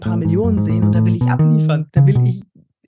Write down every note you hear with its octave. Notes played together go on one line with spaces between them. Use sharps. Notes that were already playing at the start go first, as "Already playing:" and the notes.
A2
G#2
F#2
G#2
A2
G#2
A2
B2
D#3
C#3
B2